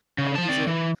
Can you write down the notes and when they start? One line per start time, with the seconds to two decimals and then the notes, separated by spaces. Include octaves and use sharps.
0.18 C#3
0.35 F3 A5
0.49 C4 D5
0.67 E3